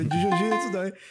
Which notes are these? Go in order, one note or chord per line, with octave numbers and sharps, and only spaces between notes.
G5
F4
F4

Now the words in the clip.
É, de jiu-jitsu também.